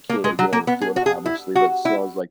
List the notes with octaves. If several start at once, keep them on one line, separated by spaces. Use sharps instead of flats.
A#3
G#3
F#3
A#3
B3
G#4
F#4
G#4
E4
F#4
E4